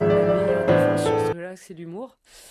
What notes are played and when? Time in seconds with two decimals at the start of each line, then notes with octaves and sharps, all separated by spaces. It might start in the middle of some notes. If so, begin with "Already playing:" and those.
Already playing: G#1 G#2 F3 G#3 E5
0.10 D5
0.29 D5
0.48 C5
0.68 A2 E3 B3 D4 C5
1.06 A4